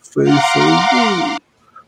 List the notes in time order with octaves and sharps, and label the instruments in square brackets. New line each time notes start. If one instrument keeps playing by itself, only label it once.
[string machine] F5 F#5 A#5 C6 D6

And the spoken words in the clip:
Foi, foi o,